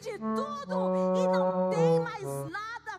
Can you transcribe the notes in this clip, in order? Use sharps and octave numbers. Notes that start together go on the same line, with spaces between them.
A3
F#3
F#3
E3
C#3